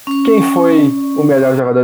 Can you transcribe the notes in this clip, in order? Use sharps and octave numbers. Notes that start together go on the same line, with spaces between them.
C#4 C#6